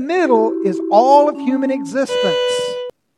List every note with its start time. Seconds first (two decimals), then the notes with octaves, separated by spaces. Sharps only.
0.22 E4 F#4 G4
1.35 C#4 A5
2.09 B4 D5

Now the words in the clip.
middle is all of human existence.